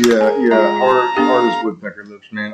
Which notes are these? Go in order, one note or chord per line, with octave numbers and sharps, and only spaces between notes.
G#4 A#4 G#5
G#3 F4 E5 A#5
A5
B3 D4 G4 A4 F5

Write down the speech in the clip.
Yeah, yeah, hard, hard as woodpecker lips, man.